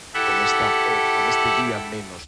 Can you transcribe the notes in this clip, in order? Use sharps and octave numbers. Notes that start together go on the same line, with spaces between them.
E4 G4 A4 E5 F#5